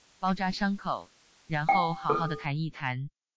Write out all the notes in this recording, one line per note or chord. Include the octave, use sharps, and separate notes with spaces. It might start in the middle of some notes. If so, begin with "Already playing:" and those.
G5
A4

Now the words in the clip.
包扎伤口，然后好好的谈一谈。